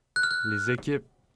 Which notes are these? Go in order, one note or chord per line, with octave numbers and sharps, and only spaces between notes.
F#6
F6
F#6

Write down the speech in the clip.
les équipes